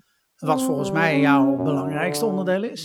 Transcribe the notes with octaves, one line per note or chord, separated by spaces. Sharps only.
C4
G3
C#4
F#2
D3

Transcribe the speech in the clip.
Wat volgens mij jouw belangrijkste onderdeel is.